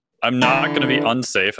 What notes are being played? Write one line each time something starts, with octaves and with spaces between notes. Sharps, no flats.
D3 E3 D4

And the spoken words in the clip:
I'm not going to be unsafe.